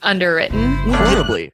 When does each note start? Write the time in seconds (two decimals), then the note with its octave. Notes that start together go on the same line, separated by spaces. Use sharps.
0.50 G1 C#3 E4 C5
0.93 A3 C#4 D4 F#6